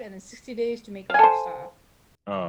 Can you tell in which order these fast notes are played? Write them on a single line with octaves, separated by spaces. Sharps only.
F5 G#5 A4 C5